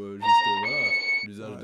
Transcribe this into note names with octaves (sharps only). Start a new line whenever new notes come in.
A#5
C#7